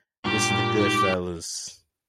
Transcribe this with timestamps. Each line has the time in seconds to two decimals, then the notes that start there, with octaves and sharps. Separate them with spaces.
0.24 G2 A#2 G4
0.50 G2 A#2
0.76 G#2 G4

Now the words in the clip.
This is the good fellas,